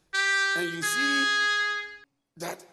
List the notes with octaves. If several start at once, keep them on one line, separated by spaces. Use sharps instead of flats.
G4
G#4